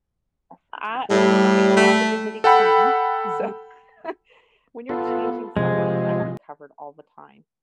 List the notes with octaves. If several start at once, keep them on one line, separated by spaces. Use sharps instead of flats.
A2 G3
A3
A4 F#5 G5 B5
B3 F4 A4
C3 F3 G#3 G#4